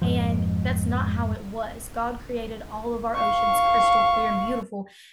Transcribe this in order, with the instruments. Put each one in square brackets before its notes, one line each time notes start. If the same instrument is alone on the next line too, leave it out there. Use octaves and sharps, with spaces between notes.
[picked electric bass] F2 G#2 F3
[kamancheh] F5 C#6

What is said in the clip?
And that's not how it was. God created all of our oceans crystal clear and beautiful.